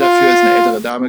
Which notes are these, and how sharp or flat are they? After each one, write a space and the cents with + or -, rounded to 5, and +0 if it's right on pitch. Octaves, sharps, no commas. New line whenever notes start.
F4 +10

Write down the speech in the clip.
dafür, ist eine ältere Dame